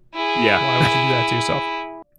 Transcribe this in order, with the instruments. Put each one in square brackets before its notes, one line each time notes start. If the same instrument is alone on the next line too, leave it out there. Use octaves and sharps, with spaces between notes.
[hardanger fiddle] E4 G#4